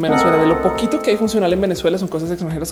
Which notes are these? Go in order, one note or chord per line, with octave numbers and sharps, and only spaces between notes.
A3 C4 A4 A#4 D#5 F#5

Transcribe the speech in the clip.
Venezuela. De lo poquito que hay funcional en Venezuela son cosas extranjeras.